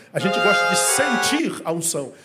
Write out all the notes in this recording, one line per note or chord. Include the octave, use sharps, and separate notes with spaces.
G#4 C5 D#5 F5
G4 A4 B4 C#5 F#5 G#5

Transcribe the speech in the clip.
A gente gosta de sentir a unção.